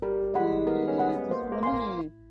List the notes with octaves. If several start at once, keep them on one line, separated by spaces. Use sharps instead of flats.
G3 A#4
G#3 D#5 F#5 B5
B3 A#4
C#4
D#5 F#5 B5
B3
A#3 C5
A#3
F5 G#5 C6
A#3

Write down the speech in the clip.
ఈ తీసుకొని